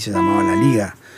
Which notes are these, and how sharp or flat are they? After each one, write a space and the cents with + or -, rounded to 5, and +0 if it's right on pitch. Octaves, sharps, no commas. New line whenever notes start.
E4 +10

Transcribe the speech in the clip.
se llamaba la Liga